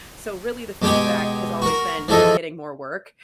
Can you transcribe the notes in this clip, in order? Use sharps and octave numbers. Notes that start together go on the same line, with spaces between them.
B2 G#3 G4 G5 G#5
F#4 A#4
E3 F3 G#4 A4 D#5